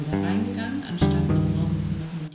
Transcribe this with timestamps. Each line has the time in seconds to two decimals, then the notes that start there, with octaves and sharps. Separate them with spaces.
0.13 G2
1.01 E2 D3 G3
1.28 C#2 G2 D#3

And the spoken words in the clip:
wieder reingegangen, anstatt eine Pause zu machen und